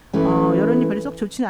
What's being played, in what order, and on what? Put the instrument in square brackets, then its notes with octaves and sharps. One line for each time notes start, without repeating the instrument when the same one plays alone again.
[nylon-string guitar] E3 A3 C#4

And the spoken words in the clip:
어, 여론이 별로 썩 좋지는